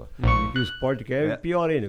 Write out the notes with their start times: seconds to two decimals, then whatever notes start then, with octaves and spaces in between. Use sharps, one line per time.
0.24 A#1 C#6
0.56 F#6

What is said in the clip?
Ó. Uhum. E o que o esporte quer é pior ainda.